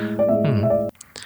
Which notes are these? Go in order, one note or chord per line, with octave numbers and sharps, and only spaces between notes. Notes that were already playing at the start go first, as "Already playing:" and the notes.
Already playing: A2 G#3
D5
A2 G#3 E5
E5
D5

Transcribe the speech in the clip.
Mm.